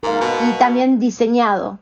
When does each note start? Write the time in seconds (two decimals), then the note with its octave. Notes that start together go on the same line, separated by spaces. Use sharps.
0.03 G#2 A#4 F5
0.21 B2